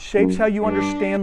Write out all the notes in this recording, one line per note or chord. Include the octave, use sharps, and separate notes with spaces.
F#2
G2 D4